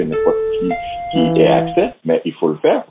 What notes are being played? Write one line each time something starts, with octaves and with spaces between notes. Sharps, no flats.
A4
F5
E3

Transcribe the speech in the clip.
n'importe qui qui ait accès, mais il faut le faire.